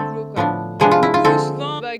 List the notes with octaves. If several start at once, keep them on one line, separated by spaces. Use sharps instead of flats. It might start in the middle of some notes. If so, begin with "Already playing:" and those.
Already playing: D3 A3 C4 A4
A2 F3 B3 D4
C3 F3 G#3 B3 D4 G#4
F4
E4
F4
D3 G#3 C4 A4